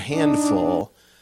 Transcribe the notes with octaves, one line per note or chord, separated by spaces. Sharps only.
D4 D#4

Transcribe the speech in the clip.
handful,